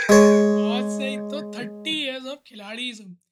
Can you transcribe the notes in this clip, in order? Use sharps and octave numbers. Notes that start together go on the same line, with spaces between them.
G#3 C#5